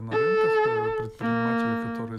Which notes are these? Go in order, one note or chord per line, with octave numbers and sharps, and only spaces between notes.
A4
A#3